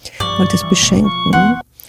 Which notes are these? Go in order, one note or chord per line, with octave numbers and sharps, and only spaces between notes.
G2 F3 D5 C#6
G2 E3
F#1 B2 A3
F3 C#6
E1 E3 B3 F#5 C6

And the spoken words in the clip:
Und das Beschenken